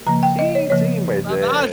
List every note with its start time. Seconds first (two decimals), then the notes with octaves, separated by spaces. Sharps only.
0.06 C#3 F3 A#3 A#5
0.23 G5
0.39 D#5
0.55 C#5
0.70 C#3 F3 A#3 C#5